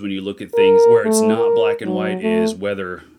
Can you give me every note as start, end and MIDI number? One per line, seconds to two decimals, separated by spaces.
0.55 0.97 70
1.05 1.36 57
1.37 1.73 70
1.85 2.17 54
2.22 2.48 57